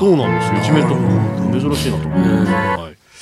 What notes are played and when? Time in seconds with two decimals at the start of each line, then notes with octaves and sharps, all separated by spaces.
0.19 A#2 E3 F3 F4 A4
0.70 D#3 F3 F#3 B4
1.02 A2 C#3 F#3
1.65 D#2
2.10 F#3 G3 C#4
2.45 F4 A4 B4 C#5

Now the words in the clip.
そうなんですよ。一面トップ。珍しいなと思ったんです。よ、えー、はい。